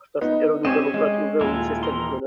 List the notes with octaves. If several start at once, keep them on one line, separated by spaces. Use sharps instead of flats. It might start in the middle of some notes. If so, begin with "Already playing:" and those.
B3 D#4
C4 C#4 G4 C#5 D#5 E7
G#3
D#1 G#3 E4 F4
E3 A#4 C6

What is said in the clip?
ფრთას ეროვნულ დემოკრატიულ რევოლუციასთან იყვნენ